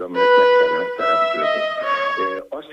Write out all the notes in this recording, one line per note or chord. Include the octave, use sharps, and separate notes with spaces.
B4
E5
D#5
C#5